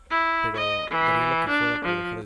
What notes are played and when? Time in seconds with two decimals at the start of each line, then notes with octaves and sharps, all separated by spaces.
0.11 E4
0.57 D#5
0.91 E3
1.49 D4
1.85 F3